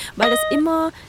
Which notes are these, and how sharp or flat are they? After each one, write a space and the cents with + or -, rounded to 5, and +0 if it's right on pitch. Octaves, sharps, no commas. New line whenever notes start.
D#5 +5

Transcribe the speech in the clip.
weil das immer